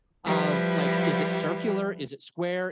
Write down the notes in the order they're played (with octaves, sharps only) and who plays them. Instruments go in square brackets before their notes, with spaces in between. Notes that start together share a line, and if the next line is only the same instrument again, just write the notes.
[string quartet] F3 G3 E4 B4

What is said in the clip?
of like, is it circular? Is it square?